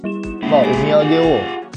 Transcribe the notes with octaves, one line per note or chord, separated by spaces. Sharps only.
G3 E4 E7
G#3 A#3 E4
G4 G#4 G#5
F4 F#5 D6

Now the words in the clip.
まあお土産を、